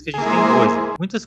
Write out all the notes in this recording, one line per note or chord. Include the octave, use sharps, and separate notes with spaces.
G#3 A#3 E4 G#4 C5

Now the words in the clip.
que a gente tem hoje. Muitas